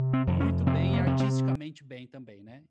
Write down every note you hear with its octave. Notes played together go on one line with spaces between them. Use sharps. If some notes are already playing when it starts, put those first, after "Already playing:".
Already playing: C3
C4
F2
C#4
C3 C4
A#3
C3
C4